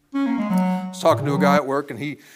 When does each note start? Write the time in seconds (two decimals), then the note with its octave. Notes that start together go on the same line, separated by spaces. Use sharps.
0.14 C#4
0.27 A#3
0.38 G#3
0.50 F#3
1.10 A#2
1.19 C#3
1.28 D#3
1.35 F#3